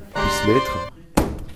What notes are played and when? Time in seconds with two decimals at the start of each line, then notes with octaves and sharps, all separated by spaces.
0.16 D3 G#3 G4 D5 A#5 C6 F#6
0.53 C5